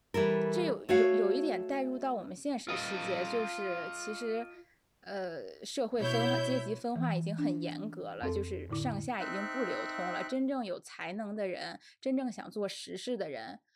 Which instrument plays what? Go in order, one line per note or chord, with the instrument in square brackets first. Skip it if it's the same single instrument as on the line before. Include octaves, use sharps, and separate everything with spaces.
[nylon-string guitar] E3 G3 A4 A#4
A3 F#4 C#5 F5
[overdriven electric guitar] F4 D#5
[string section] B2 E4 C#5 E5 G6
[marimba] E3
D4
F2 C4 A4
A2 D3 E4 D6
[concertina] C4 D#4 E5 F#6